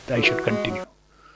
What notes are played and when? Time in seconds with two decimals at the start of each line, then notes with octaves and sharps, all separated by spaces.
0.16 D3
0.23 E3 F#4
0.46 G#3
0.69 F#3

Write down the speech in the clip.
I should continue.